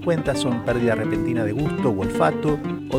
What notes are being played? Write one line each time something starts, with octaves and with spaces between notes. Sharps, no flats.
C4
D4
C4
C4
A#3
A3
E3
F3
G3
A#3
A#3
C4
A#3
C4
F3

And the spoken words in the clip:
cuenta son pérdida repentina de gusto o olfato o